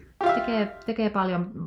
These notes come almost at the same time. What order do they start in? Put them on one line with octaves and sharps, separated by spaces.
G4 F4 F5 E5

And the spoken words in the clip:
tekee, tekee paljon